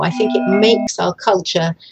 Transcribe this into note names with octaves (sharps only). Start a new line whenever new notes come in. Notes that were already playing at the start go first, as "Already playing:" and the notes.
B3 G5
E5
D#5
G#3 E5